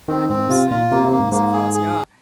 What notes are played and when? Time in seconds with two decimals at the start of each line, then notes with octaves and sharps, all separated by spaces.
0.08 D#3 C4
0.30 G#2 C4
0.49 C3 F4
0.70 A#2 F4
0.91 C3 A#3
1.05 C3
1.13 A#3
1.19 G#2
1.32 G#2 A#3
1.53 G#4
1.74 G#4